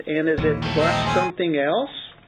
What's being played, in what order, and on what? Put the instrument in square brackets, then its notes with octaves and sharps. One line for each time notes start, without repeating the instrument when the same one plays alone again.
[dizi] C#5
[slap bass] A#1 D#2 E3
[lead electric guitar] G3 A3
[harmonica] C4 A#5 [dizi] D#5
[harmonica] C4 C#4 C6 [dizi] G#5